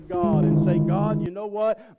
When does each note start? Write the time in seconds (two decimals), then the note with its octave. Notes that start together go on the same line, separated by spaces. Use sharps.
0.14 F4
0.23 G#3
0.33 D#3
0.42 E4
0.52 D3